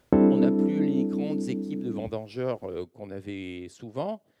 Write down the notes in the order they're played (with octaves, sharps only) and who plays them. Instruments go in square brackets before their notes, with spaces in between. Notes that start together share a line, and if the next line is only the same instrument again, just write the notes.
[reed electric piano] G3 C4 D4 E4 A4